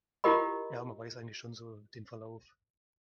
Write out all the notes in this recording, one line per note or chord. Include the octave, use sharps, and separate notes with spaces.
E4 F4 G4 A#4 D#5 B5